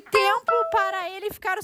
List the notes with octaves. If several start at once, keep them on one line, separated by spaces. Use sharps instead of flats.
C5
E5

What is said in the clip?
tempo para ele ficar